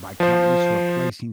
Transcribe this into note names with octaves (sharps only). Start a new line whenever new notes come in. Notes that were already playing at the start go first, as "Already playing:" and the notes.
F3 C5